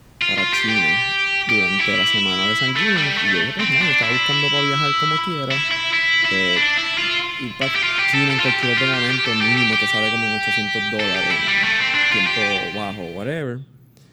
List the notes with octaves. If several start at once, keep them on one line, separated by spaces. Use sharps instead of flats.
F4
F4
G4
G4
G4
E4
A3
G3
A3
C4
D4
E4
E4
E4
E4
E4
D4
E4
F4
E4
G4
F4
G4
A4
A4
F4
G4
G4
F4
G4
G4
A4
G4
G4
G4
A4
G4
E4
G3
A3
C4
D4
F4
G4